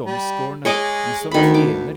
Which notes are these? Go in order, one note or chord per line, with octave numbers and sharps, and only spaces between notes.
G3
G#3 C#5 D#5 D6
D2 D#3 B5
D6